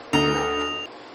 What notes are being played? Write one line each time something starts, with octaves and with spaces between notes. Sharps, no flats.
D2 A4 D#5 A#5 F7